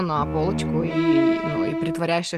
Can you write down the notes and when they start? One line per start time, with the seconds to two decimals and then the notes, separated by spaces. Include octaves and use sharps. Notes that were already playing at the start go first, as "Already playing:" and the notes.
0.17 D#2
0.88 E4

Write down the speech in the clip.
на полочку и, ну, и притворяешься,